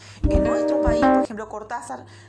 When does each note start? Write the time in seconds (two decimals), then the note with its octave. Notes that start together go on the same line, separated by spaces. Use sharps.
0.23 D4 D#4 G4 D5
0.34 C4
0.45 A#3
0.87 A#3
1.02 C4